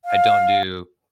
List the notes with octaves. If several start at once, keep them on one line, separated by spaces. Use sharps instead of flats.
F5